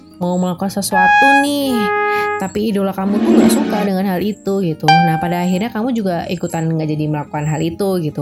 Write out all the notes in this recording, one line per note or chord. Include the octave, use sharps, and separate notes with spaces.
G#5
G#4
A3 A#3 C#4 D#4 F4 F#4
F#3 A3 F#4 G5 G#5 D#6
G5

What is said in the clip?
mau melakukan sesuatu nih, tapi idola kamu tuh nggak suka dengan hal itu gitu. Nah pada akhirnya kamu juga ikutan nggak jadi melakukan hal itu gitu.